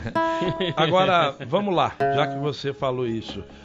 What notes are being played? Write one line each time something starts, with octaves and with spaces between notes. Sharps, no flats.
E4
C#3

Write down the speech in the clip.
Agora, vamos lá, já que você falou isso.